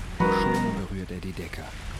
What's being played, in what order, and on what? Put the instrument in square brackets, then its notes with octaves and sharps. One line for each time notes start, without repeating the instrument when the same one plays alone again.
[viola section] D#3 [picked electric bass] F3 G3 C#4 [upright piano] F#4 B4 [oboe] A#5